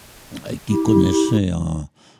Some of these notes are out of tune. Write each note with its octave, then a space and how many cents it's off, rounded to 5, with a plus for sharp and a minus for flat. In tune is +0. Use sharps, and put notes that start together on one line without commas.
E4 -30 G4 +0